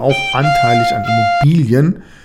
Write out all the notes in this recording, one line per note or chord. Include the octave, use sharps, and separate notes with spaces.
G5
F5
F5